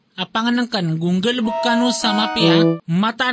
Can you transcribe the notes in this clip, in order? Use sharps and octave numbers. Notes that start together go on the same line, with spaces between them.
E5 A#5
D#4 F#5
E3 D5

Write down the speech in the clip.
apanganangkan kung galubag sa mapia, mata